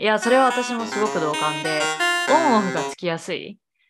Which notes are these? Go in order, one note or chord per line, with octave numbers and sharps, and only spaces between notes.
F#4
B3
G#2
C3
C#3
D#4
F#4
D#3
F4
C3
C#3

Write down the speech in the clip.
いや、それは私もすごく同感で、オンオフがつきやすい。